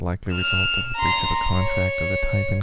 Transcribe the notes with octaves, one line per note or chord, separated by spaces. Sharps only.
F6 E7
A#5 C6
C#5